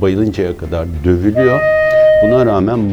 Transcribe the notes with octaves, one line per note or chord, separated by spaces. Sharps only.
D#5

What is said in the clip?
bayılıncaya kadar dövülüyor. Buna rağmen